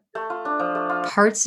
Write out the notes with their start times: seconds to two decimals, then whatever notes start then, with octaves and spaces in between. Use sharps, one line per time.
0.15 A3
0.30 F4
0.45 D4
0.59 F3
0.75 A3
0.89 F4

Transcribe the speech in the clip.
parts